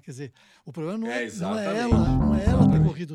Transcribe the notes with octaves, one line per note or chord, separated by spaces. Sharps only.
D#2 A2
F1 C3
D2
C#2 F#2
G#2 D3 G3 C4
D#1 D#3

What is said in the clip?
Quer dizer, o problema não é, é não é ela, não é ela ter corrido